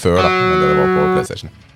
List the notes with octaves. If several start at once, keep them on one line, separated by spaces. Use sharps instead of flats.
F#3